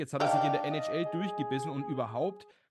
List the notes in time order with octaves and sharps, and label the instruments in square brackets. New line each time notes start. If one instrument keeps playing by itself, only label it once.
[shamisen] D#3 F5 G5 [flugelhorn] D4
[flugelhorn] D#5
G#4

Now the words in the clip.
Jetzt hat er sich in der NHL durchgebissen und überhaupt